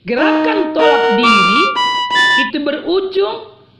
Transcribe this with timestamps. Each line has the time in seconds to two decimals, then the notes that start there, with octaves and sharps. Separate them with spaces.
0.18 D#4
0.79 A#4 F#5
1.24 D6 F6
1.76 B5
2.11 B5 A6